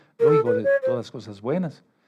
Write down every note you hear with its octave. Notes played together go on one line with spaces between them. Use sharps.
A#4
A4
B4
C#5
C5